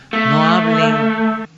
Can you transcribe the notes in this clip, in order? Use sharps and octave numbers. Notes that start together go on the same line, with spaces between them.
A3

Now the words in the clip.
no hablen,